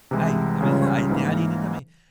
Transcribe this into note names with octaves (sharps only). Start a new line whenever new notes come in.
C2 C3 E3 G#3 E4
C#2 C#3 G3 C#4 F4
G#2 E3 A#3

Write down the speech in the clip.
o Aí, tá vendo? Aí tem a Aline também.